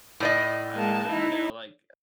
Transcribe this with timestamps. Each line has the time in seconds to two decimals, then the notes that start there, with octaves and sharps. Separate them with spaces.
0.20 A2 D5 D#5
0.75 G#3 A#3 A5
1.06 D#4 E4